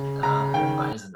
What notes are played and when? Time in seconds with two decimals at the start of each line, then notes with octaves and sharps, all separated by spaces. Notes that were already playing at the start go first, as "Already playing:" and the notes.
Already playing: C#3
0.23 C#3 A#5
0.54 D#3 G5